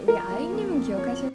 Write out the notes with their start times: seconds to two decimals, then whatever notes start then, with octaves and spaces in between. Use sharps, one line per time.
0.08 F3 A#4
0.30 A#3
0.53 F2
0.75 F2
0.97 F3 C#5